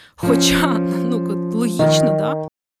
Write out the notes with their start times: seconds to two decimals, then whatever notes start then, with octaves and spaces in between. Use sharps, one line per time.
0.23 F3 C#4
1.79 D#3